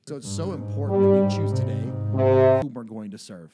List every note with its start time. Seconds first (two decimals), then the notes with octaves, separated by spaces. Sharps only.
0.25 G2
0.57 G#2
0.88 G2 G3
1.20 G#2
1.51 C3
1.83 G#2
2.15 C3